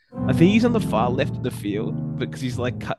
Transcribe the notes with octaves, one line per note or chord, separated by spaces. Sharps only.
F#1 C#2 A#2 F#3 B3 C4
C2 F2 A#2 D#3 G3 A3
D#2 C3
A#1 D#2 G#2